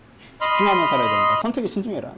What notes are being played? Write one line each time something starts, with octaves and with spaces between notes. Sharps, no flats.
D#5 B5 C6 F6